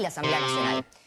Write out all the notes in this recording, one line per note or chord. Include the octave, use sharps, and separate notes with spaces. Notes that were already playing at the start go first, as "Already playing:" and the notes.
C3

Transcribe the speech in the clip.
la Asamblea Nacional.